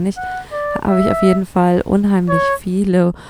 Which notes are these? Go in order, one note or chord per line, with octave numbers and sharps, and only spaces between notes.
F#5
D5
E5
C#5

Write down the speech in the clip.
nicht, habe ich auf jeden Fall unheimlich viele